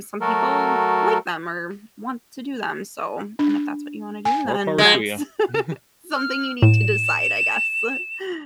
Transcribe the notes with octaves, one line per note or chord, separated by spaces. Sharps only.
F#3 A3 F#4 A4 A#4
D4
G#5
G#3
F6
A2 E7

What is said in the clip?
some people like them or want to do them so and if that's what you want to do then that's something you need to decide i guess